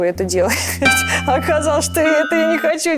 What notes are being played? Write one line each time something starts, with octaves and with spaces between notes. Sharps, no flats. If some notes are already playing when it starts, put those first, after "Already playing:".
F2
G5 E6 F#7
D4 D#6 F#6 G6
A3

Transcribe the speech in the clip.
это делать. А оказалось, что это я не хочу